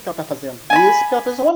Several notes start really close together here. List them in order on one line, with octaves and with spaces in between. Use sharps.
G#5 A5 B5